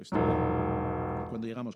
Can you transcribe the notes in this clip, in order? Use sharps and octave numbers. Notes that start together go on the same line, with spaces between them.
E1 A#1 G#2 F#3